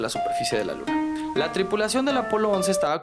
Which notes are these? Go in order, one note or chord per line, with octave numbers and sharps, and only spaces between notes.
F5
A#3
D#4
A#3
A3
D5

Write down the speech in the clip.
la superficie de la Luna. La tripulación del Apolo 11 estaba